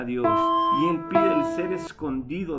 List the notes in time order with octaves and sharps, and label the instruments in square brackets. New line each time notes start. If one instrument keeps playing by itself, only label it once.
[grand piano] E4 [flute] C6
[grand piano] E4 [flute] B5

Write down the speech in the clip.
a Dios y Él pide el ser escondido